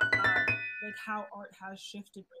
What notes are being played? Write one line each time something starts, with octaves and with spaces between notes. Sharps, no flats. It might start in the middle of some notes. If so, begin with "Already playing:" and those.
F#6
B6
A6
A6
D#7